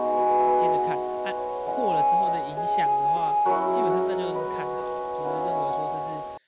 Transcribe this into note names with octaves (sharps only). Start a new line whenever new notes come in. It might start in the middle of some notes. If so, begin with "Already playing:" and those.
Already playing: G#3 B3 D#4 F#4
G#4 B4
E5
B4 D#5
D#5 F#5
D#5 F#5
C#5 E5
G#3 C#4 E4 D#5 F#5
E5 G#5
D#5 F#5
G#4
G#4
G#4
F#3 C#4 E4 F#4 A#4
D#5 F#5
B4 D#5
B4 D#5
A#3 C#4 E4 F#5
E5
D#5
C#5 E5
D#5 F#5